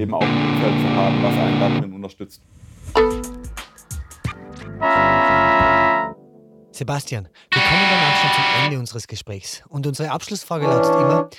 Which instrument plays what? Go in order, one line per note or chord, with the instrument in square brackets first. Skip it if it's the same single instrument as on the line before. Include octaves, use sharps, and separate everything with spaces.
[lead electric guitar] A#2 D3
[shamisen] B3 A4 B5
[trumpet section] C#4 F4 E5 A#5 B5
[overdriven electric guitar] G3 F#4
[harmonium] E3 C#4 D4